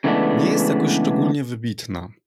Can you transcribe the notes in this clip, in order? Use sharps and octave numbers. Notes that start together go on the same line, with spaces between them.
C#3 E3 G#3 A3 B3 D4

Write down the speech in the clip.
nie jest jakoś szczególnie wybitna.